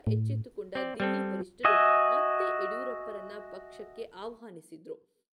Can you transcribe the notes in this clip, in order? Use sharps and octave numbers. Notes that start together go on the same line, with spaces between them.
A2
C4 D5
G3 C4 A4
F#4 D#5 E5 G#5